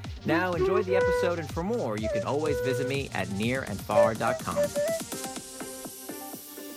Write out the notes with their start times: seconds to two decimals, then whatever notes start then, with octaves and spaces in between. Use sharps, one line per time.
0.28 E4
0.58 F#4
0.65 G4
0.72 F#4
0.89 B4
2.03 E5
2.11 D5
2.41 B4
3.95 D5
4.26 E5
4.56 D5
4.75 D5
4.86 E5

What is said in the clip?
Now, enjoy the episode, and for more, you can always visit me at nirandfar.com.